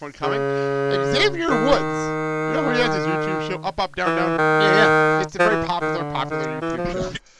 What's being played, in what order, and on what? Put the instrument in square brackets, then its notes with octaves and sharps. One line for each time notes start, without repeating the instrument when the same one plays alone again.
[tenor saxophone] C#3
D#3
E3
D#3
F3
E3
D#3
D3
D#3
E3
F3
F#3